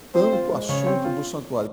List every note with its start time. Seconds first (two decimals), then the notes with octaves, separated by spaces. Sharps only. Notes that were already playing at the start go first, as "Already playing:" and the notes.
0.14 C4 C5
0.33 F4
0.51 G#3
0.68 C#3 C#5
0.87 C4
1.04 F4